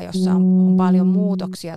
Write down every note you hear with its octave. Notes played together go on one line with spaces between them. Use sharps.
F#3